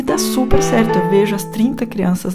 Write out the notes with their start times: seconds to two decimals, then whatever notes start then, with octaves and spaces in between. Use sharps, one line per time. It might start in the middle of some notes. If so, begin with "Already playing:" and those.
0.09 F4
0.13 A3 F#4
0.51 E3 G4
0.80 G#4
0.89 A4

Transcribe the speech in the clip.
dá super certo, eu vejo as 30 crianças